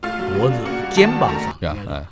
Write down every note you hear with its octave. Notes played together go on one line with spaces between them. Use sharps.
A3 F4 F5
F#3
C#3
D4
A#3 F#4 F#5
G3
D#3 A4 A5
D4
A3 A#4 A#5